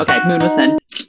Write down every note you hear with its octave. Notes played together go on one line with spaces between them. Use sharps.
F#4
D#4